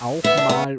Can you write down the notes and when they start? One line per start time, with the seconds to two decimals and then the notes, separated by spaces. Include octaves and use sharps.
0.24 B3 E5
0.37 D4
0.49 B3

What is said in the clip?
auch mal